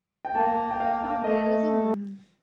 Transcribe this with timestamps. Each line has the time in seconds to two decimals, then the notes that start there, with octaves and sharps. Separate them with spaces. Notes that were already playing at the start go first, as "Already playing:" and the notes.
0.25 G5
0.35 A#3 A5
0.71 G5
0.80 F5
1.24 A3 D#5